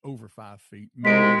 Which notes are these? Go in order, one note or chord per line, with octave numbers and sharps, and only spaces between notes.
C2 G#2 G#3 B6 D7